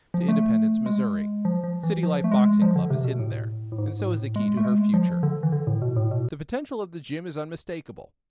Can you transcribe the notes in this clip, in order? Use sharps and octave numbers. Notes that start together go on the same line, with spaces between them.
F3
A3
G#3
F3
F3
E3
F3
A3
G#3
F3
D3
C3
B2
A2
A2
G#2
G#2
A2
G#3
A3
G#3
F3
D3
E3
D3
A2
B2
A2
B2